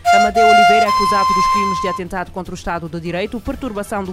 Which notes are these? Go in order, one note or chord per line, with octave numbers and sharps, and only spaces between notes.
F5
F5
C6